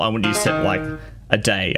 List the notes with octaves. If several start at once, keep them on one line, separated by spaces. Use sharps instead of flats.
F3
G#3
D#3